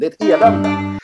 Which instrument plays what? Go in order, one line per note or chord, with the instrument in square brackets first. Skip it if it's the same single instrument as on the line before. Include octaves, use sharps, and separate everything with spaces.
[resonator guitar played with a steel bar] D#4
D4
[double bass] G2 [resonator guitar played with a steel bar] C4
[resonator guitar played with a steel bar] D4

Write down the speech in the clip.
Det är ett elände.